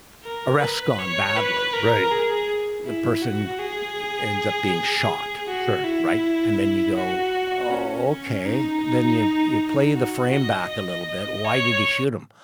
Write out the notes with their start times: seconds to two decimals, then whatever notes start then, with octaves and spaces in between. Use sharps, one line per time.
0.24 A#4
0.60 B4
0.99 C#5
1.36 B4
1.73 A#4
2.11 G#4
2.85 E4
3.22 F#4
3.59 G#4
5.47 F#4
5.84 E4
6.97 F#4
7.70 C#4
8.08 C#4
8.45 D#4
9.95 F#4
10.33 D#5
10.70 D#5
11.44 C#5